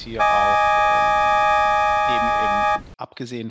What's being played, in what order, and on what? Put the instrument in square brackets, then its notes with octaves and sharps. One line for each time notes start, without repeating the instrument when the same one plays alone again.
[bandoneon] D#5 G#5 D6